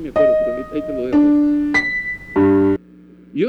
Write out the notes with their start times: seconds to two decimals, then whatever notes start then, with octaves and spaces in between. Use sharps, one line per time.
0.16 D#5
1.13 D4
1.74 B6
2.36 G2